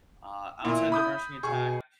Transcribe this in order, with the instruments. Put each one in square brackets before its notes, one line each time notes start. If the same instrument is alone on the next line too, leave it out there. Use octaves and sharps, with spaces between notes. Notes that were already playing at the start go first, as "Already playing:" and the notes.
[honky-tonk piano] A#2 [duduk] E4
[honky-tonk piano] B5 D#6 G6
[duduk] B2 [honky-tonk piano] G#4 C#6